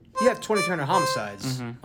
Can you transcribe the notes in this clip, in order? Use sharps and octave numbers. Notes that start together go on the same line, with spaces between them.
C5
D5
C5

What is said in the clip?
You have 2,300 homicides Mm-hmm.